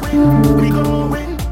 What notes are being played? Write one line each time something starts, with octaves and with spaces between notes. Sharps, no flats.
D4
C#3
A3